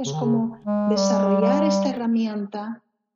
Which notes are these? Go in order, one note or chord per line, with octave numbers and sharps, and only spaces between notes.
C#3
D#3
C#3
G#3
G3
G3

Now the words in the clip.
Es como desarrollar esta herramienta